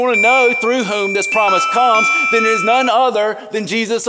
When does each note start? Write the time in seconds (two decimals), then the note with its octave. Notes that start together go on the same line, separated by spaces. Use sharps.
0.14 D7
1.32 E7
1.48 E6
1.95 D7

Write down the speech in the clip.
want to know through whom this promise comes, then it is none other than Jesus